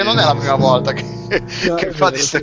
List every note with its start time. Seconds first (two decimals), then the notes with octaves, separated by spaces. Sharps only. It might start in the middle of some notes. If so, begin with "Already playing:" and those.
0.14 B1 A#2 C#3
0.59 D3 G#3 G#4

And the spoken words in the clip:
Sì, non è la prima sì. volta che, No, che fa vero, di queste sì.